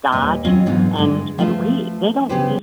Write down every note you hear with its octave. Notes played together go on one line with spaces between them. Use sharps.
D#2 A#2 G3 B4 D#5
F#3 C4 C#4 F4 D#5
G#2 C3 E3 B3 D#4
G2 D3 G#3
F3 A3 B3 F4 A4 B4
C#3 B3 C#4 G4 B4 C5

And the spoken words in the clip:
dodge and and we. They don't. He